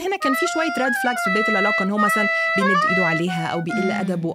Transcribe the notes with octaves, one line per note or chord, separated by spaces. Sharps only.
D#5
E5
F5
G#5
G5
F#5
F5
E5
D#5
E5
C5
C#5
D5
D#5
E5
F#5
F5